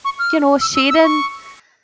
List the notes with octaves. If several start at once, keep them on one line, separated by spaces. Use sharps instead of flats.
C#6
F6
E6
E6
E6
C#6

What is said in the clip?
you know, sharing,